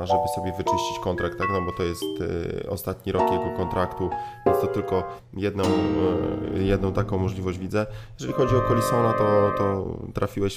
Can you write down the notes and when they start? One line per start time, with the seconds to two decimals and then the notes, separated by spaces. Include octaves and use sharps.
0.09 B4 D5 F#5 G#5 A5
0.66 F4 A#4 E5 A#5 B5
1.14 F4 G#6
1.42 C#6 B6 E7
2.02 D#4 G4 G7
3.17 A#3 F#4 A#4 E5 A5 A#5
4.12 G#5
4.46 G4 G#4 B4 C#5 F5 C6
5.63 G2 A#3 D#4 G4 E5 A#5
8.29 G1 C5 D5 D#5